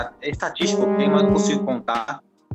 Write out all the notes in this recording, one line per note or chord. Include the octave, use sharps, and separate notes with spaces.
G3 G#3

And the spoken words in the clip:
é estatística, ok? Mas não consigo contar